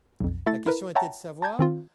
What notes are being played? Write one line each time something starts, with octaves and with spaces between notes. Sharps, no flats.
B1 F2
A3 E4 A4 A6
E4 A#4 B4
C#5 E5 F#5 G5 A5 A#5
A5 A#5 G6 G#6
D#3 C4 F4